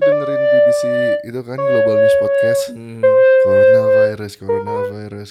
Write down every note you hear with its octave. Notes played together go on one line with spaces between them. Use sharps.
C#5
D5
C#5
C5
A#4
A#4
B4